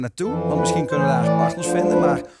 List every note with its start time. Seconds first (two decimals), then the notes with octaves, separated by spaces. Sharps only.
0.23 F2 E3 A4
0.57 B4
0.90 A2 E3 C5
1.24 D5
1.41 D5
1.57 D2 D3 F3 C5
1.92 B4